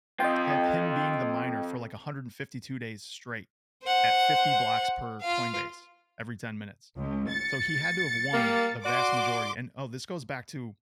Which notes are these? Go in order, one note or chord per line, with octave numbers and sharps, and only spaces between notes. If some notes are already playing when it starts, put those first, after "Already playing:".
F2 F4 D#5 G5
C5 F#5
F4 F5
C#2
A6 C#7
G3 A#3
F#4 D5 C6 D6